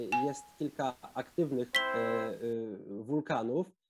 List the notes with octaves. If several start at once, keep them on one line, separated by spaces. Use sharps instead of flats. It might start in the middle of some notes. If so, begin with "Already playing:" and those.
G#5
C4 E4 C5 B6 G7